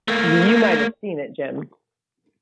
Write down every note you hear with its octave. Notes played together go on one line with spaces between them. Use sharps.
A3 A#3